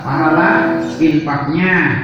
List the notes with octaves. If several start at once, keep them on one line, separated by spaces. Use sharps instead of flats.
B2 F#3 B3 E4